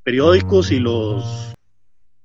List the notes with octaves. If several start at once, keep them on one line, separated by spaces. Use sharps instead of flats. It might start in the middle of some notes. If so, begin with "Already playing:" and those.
F#2
G#2
A#2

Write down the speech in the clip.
periódicos y los,